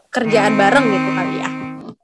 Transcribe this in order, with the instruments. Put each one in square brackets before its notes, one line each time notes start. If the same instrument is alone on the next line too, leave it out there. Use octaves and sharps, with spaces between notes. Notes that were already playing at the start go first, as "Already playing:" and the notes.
[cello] D#3 C4